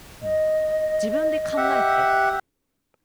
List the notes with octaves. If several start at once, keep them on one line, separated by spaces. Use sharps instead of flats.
D#5
G4 E5 F#5